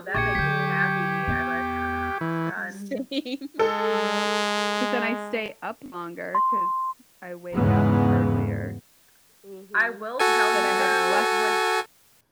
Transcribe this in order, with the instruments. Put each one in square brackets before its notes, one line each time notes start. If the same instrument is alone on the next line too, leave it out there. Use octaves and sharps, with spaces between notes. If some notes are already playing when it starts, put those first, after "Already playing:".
[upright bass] A#1 [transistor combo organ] G4 [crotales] C#6 G#6 C#7
[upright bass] D3 F#3 [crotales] G6 B6
[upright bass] E2 B3
[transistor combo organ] E3
[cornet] G#3 [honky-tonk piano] A4
[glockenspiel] C6
[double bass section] E2 G#2 C#3 E3 G#3 B3
[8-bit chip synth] F#4 A4 G#5